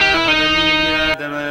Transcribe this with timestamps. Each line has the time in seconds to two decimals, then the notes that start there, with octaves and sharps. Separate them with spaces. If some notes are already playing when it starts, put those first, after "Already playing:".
0.01 G4
0.14 E4
0.28 D#4